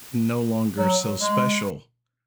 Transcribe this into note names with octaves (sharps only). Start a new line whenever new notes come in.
F#3
G#3